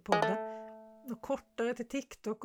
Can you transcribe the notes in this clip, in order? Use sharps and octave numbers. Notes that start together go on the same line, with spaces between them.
G#3
A3